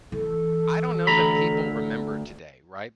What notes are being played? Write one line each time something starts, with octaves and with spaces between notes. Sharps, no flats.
E3 A4
D2 A#5 B5